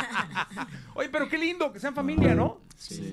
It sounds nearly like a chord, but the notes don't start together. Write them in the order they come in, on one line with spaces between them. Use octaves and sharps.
F#2 B2 E3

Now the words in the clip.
Oye, pero qué lindo que sean familia, ¿no? Sí.